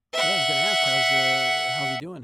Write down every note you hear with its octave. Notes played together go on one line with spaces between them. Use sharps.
E5 F#5